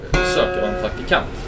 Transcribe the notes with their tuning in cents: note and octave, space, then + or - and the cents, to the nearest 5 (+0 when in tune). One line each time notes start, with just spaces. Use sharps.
F#3 -30